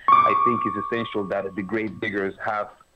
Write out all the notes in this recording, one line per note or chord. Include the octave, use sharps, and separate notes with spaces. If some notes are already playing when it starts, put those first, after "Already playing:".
C#6 D6